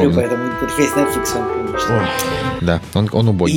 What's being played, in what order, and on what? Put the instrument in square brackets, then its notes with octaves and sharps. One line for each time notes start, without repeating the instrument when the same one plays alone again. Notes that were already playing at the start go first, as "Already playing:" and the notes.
[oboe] E4 [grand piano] B4
[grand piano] G4
A4
G4
F#4
G4
A4
[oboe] D#4 [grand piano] C5
[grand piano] C5
[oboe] C4
[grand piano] B4
[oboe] C4
[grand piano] A4
[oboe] C4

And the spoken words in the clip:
Говорю, поэтому интерфейс Netflix, он, конечно. Ой, да, он, он убогий.